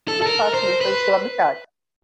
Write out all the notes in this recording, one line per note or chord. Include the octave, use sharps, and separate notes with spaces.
A4
A4
A#4
C5
B4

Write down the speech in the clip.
espaço mesmo, pelo seu habitat.